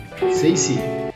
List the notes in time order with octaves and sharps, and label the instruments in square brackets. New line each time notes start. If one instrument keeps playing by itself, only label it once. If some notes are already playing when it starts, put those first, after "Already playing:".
[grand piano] F3 [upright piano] F#4
[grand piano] C#3
A3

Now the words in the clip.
sei se